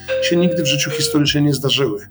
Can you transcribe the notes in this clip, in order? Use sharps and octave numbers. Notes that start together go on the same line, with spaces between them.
C5
A#4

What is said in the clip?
się nigdy w życiu historycznie nie zdarzyły.